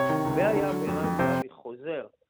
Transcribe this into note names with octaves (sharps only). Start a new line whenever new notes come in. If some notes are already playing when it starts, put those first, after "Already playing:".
Already playing: C3 C#5
D#3
C#2
G3
D3
F#3
F2
F2
C3 C5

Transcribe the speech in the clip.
והיה וערן זהבי חוזר